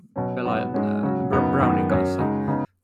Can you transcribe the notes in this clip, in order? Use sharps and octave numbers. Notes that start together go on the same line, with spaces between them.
B2 F#3 C#4
G#2 F#3 B3 F#4
G#2 G#3 C#4 F#4
C#3 F#3 C#4 F#4
F#2 C#3 B3 D#4 F#4
F#2 D#3 B3 F#4
F#2 F#3 C#4
C#3 G#3 D#4 F#4
C#3 B3 D#4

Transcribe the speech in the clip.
pelaaja, äh, Brownin kanssa.